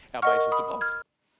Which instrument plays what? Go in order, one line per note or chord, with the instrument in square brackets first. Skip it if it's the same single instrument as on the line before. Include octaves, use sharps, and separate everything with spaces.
[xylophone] A#4 D#5 F#5 C#6 F6
B5 D#6
F6 G#6